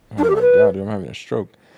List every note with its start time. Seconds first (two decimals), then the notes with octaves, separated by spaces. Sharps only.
0.17 D4
0.23 A#4
0.29 G4
0.35 A4
0.41 B4